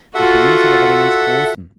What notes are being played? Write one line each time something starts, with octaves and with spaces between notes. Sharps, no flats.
F4 F#4 A4 E5 F#5